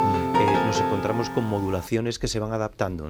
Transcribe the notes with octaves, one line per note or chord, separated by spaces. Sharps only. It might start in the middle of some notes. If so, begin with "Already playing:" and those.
Already playing: C3 F3 A4 A5
C3 A4 A5
F3 A#4 A#5
G#5
F3 A4 A5
C3 A4 A5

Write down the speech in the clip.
Mm. Eh, nos encontramos con modulaciones que se van adaptando.